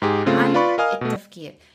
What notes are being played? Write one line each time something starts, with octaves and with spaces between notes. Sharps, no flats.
G#2 G4 G#4
C#3 A3 C4 F4
F4 B4 D5 B5 C#6
A#4 D#5 F5 G#5 D#6 F6
B2 A3